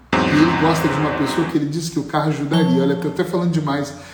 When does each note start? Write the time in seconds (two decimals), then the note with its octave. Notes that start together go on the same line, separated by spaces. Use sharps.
0.13 E2 G#2 F#3 C4
2.53 F3 A5 G7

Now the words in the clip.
E ele gosta de uma pessoa que ele diz que o carro ajudaria. Olha, estou até falando demais